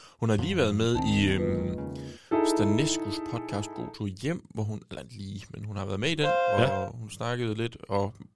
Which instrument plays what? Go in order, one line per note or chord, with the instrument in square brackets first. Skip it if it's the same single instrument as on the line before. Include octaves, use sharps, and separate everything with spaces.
[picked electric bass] F#2 F3 F#3
[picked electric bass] C#2 G#3 C4 [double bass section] D#3 [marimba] A5
[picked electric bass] G1 [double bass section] E2 D#3 G#3 [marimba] A#3 F4 B4
[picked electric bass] C#3
[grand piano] D#4 E4 G#4 A4
[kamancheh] C5 F5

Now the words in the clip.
Hun har lige været med i øhm, Stanescos podcast God Tur Hjem, hvor hun, eller lige, men hun har været med i den, hvor Ja. hun snakkede lidt, og